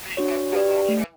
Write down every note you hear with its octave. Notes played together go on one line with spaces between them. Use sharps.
D4 F#4 C#5
G4 B4 D5
A3